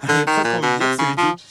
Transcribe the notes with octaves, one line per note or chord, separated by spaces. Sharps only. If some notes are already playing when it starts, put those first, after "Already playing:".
D3
D#3
A#2
B2
C3
C#3
F3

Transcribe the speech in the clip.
J'ai presque envie de dire que c'est les deux.